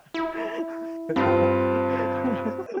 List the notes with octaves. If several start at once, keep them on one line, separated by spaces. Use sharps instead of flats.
E4
G2 C4 F4